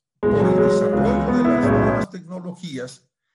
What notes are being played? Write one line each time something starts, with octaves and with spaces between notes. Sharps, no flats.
B1 A2 E3 G#3
F#3
G#3
C#2 C#3 E3
B3
E4
B1 A2 G#3 C#4